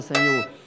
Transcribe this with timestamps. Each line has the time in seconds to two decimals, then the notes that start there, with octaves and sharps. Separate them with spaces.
0.15 E5